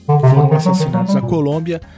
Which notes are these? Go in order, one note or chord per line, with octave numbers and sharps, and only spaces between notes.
D3
C3
D3
D#3
F#3
D#3
F#3
G3
A#2